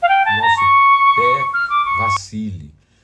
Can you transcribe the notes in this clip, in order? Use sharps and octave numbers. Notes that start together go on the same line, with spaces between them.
F5
G5
A5
A#5
C#6
F6
D6
C#6